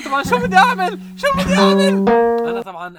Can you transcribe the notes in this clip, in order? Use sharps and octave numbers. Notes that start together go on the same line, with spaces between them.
F#3
F#3
F#3
F#3
G3
A#3